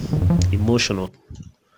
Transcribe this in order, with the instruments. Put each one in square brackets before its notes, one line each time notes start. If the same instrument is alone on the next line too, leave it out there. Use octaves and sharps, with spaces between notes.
[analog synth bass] D#3
F#2
F3
F#2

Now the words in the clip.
emotional